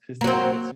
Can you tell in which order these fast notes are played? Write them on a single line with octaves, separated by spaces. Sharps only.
A#3 F#3 C4